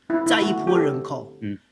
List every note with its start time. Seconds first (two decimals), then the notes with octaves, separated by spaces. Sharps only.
0.09 C4 E4
0.25 D3 E4
0.42 A3 F#4
0.58 D3
0.67 G4
0.74 C4 A4
0.91 D3